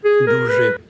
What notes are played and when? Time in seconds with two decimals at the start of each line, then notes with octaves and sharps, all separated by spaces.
0.05 G#4
0.27 A#4
0.49 B4